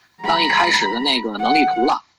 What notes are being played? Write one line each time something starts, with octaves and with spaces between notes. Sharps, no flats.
A#5 B5
F#5